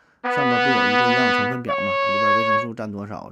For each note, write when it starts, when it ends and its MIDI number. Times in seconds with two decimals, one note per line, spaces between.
0.24 1.62 59
1.68 2.62 73